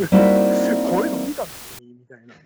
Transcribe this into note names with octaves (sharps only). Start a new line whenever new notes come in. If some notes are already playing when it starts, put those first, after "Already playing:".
G3 A#3 C4 D#4 E4 F#4